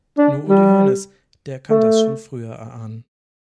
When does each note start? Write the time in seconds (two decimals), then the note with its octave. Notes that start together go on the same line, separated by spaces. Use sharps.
0.18 D4
0.49 G3
1.70 A3